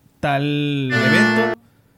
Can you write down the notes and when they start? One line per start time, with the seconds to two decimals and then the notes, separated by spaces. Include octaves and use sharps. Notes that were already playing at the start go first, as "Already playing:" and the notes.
0.91 A#2 A3 D4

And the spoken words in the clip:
tal evento.